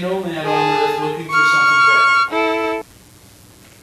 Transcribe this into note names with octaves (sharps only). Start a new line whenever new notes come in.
G#4 A5
C#6 F6
E4 A4